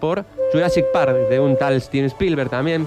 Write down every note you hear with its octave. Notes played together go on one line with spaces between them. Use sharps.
C5